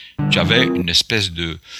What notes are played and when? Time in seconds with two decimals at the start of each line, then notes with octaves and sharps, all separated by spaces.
0.19 D3 G3
0.33 D3
0.44 E3
0.55 C4 F4 A#4